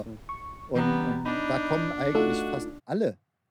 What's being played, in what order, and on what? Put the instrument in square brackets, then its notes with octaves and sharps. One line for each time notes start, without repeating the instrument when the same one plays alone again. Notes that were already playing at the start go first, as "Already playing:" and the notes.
[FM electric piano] C#6
[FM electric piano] E3 A#5 [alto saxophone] G3 [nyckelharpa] B3
[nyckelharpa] D4 [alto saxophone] D#4 [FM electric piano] B5
[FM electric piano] A3 D#4 F4 [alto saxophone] F#4 [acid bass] A4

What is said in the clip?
es. Ja. Und, ähm, da kommen eigentlich fast alle